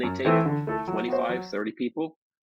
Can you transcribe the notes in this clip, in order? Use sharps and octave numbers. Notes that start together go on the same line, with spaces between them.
F#2
E3 A3 C4 E4
D3
A3 E4 A4
F#3
B3 F#4 C5
F#3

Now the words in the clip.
they take 25, 30 people,